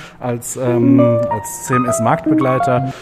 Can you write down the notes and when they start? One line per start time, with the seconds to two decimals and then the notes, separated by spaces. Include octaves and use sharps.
0.67 F4
0.83 C#4
0.99 D5
1.31 A#5
1.73 D#6
1.88 E5
2.26 D#4
2.41 C#6
2.60 F5
2.77 C3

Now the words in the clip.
als, ähm, als CMS-Marktbegleiter